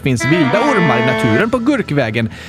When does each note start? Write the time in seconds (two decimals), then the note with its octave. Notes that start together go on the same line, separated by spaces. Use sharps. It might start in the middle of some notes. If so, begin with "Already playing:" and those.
0.20 E4
0.32 D#4
0.43 A#3
0.50 B3
0.55 A#3
0.66 A3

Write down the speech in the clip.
finns vilda ormar i naturen på Gurkvägen.